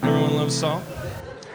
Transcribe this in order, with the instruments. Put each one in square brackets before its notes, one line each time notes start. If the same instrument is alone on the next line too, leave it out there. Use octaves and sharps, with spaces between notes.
[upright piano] C3 E3 A3